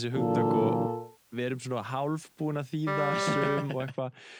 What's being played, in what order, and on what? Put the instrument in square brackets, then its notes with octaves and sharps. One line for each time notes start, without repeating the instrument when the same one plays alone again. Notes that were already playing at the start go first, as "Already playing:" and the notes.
[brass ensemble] A#2 [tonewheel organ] D3 E3 F#3 [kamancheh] A4
[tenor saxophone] G3